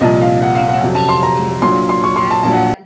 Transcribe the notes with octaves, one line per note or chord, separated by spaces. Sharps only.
C2 A#2 F3 D#5
F5
F#5
F5
F#5
F2 C3 F#3
A5
C6
A#5
A#1 A#2 F#3 C6
C6
C#6
C6
A5
A#1 A#2 F#3 A5
F#5